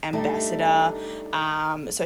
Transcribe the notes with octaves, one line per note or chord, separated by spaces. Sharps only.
G3 A3 D4 D#4 G4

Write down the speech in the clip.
ambassador. Um, so